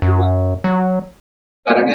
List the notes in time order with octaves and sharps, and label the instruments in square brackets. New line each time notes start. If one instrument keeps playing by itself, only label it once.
[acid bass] F#2
F#3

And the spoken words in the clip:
dibuat. Barangnya